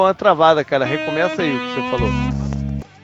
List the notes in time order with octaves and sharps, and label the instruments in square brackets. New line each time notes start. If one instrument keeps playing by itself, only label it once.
[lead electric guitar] D#4
B3
[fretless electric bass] C#2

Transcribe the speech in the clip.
uma travada, cara. Recomeça aí o que você falou.